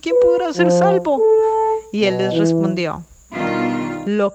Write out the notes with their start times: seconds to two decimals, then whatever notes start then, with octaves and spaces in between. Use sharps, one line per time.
0.11 B4
0.56 F3
1.19 A4
2.01 B2
2.32 E3
3.33 B2 D#3 G3 D4 F4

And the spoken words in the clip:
¿quién podrá ser salvo? Y él les respondió, lo